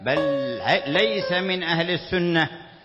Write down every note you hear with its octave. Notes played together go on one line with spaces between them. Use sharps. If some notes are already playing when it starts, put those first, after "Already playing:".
C#5
C#5
C5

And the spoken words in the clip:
بل ليس من أهل السنة